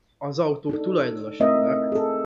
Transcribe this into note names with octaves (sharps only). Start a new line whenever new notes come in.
D4 D#4 A4
A3 C4 E4 A#4 D#5 E5
G#4 A4